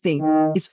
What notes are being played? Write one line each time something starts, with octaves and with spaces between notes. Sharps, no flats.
D#3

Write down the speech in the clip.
thing, it's